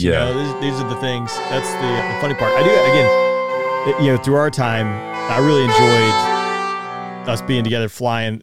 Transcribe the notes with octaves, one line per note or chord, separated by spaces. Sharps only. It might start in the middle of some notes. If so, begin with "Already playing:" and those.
C3 F#3 G4
C3 F#3 A4
B4
B2 F#3 C5
C3 E3 C5
A2 E3
B4
B2 F#3 A4
G4
B2 F#3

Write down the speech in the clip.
You Yeah. know, these, these are the things. That's the the funny part. I do again, it- you know, through our time, I really enjoyed us being together flying.